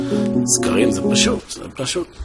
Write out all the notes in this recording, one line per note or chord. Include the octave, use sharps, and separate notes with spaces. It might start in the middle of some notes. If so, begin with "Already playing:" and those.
Already playing: B2 C#4
G#3
B2
F4
C#4
G#3